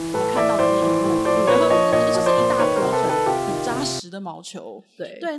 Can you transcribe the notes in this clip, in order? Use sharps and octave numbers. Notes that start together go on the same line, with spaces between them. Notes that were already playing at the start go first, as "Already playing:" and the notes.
Already playing: E3
A2 A4 B4
E3 D5 E5
A2 C5 D5
E3
A2
F3 C5 D5
A#2 B4 C#5
F3 C#5 D#5
A#2 C#5 D#5
F3
C5 D5
A#2
D#3 B4 C#5
A#4 C5
C3
A4 B4
D#3
A4 B4
C3 F4 G4
D#3
C3